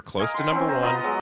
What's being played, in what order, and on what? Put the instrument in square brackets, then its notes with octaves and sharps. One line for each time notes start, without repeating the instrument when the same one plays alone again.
[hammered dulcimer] A#4 D#5 F5 G#5
D#3 C6
C4 C#4
C5 A#5
B3 F4 D#5 A#5
F#3 G#3 F#4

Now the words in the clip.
close to number one